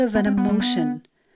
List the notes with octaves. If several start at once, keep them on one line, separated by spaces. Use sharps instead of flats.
B3
C4
B3
G3
B3